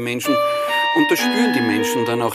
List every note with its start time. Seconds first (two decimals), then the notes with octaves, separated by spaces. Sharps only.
0.24 D5
0.67 A#5
1.18 B3 G#5
1.78 A#4